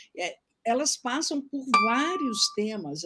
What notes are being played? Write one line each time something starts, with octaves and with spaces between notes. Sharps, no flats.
D6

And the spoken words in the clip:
é, elas passam por vários temas.